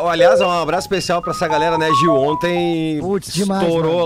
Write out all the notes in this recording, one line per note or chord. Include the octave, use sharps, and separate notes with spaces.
C5
F7
G#5
F7
D#6
A5
A#5
C#6
E5
B5
G5